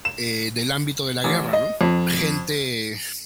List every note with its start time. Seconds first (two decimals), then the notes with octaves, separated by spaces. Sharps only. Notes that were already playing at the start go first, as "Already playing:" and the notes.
0.05 E7
1.24 A1
1.53 D#5
1.81 F2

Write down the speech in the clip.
eh, del ámbito de la guerra, ¿no? Gente,